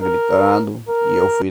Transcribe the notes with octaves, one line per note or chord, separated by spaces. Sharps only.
A#4
A#4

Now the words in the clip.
gritando. E eu fui